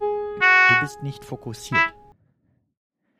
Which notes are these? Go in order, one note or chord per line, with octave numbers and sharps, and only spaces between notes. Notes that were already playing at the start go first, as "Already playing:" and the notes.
Already playing: G#4
F#4
E4